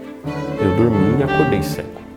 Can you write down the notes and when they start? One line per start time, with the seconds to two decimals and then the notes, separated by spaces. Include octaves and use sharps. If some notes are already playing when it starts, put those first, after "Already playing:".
0.23 D#2 D3 F#3 A3 C#4
0.58 A4
0.93 D#2 D3 F#3 A3 C#4 A4
1.28 G4